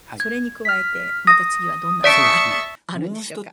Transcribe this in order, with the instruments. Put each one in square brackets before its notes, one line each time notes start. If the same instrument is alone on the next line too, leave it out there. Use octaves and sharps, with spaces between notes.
[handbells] G#6
[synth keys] F6 B6
[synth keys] D#6 [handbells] A#6
[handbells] D5 B6 D7 [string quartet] E5 A5 C#6